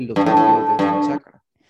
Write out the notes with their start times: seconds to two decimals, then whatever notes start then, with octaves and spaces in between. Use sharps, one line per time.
0.16 G2
0.26 A2
0.37 A2
0.79 G2